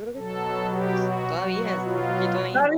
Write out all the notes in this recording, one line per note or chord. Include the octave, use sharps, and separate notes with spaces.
B2 F#3 A4
G4
F#4
B2 F#3
F4